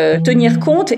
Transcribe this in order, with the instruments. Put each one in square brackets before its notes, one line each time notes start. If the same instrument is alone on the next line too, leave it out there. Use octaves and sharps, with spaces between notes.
[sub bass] E3